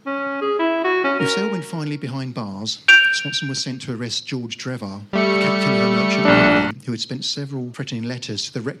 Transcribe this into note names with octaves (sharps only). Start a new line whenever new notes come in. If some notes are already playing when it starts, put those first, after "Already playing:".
C#4
G#4
E4
F#4
C#4
A#4
G6 D7 F7
G3 A3 C#7
A#1 D4